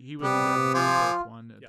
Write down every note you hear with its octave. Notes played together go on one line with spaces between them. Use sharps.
C3 G3 B3 D6
F3 F4 G#5 D6